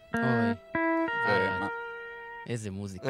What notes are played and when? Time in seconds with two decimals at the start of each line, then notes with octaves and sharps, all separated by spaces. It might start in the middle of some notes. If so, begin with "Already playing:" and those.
0.14 A#3
0.75 E4
1.08 A#4